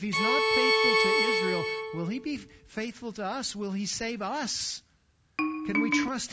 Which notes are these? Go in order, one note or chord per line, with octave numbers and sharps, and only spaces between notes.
A4 C#6
D#4
D4
D4